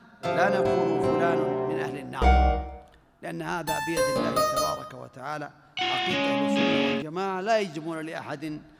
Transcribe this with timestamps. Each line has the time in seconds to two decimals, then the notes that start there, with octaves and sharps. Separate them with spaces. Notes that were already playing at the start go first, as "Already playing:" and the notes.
0.23 D2 C3 F3 E5 F5
0.65 F#3 E4
1.04 C4
2.22 C2 D#3 A#4 D5 F5 F#5
3.68 A5
3.97 C5
4.16 A#1
4.37 D#5
4.57 D#5
5.79 F4 F#5
6.11 G#3 C#4
6.57 A#3 G#4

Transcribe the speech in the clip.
لا نقول فلان من أهل النار. لأن هذا بيد الله تبارك وتعالى. عقيدة أهل السنة والجماعة لا يجزمون لأحد